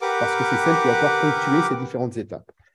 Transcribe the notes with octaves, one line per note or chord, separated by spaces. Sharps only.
G4 A#4 B4 F#5 D6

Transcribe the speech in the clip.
parce que c'est celle qui va pouvoir ponctuer ces différentes étapes.